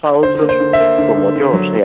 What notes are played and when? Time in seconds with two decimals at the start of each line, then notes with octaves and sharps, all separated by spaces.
0.23 D3 C5
0.42 A#3
0.49 C5
0.60 D3
0.73 E5
0.79 A#3
0.98 D3
1.17 D3
1.36 D3
1.53 F#3